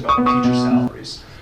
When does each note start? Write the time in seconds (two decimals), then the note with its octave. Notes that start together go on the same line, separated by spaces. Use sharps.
0.09 C#6 D#6
0.17 B3
0.26 C#6 D#6
0.44 B2
0.71 B2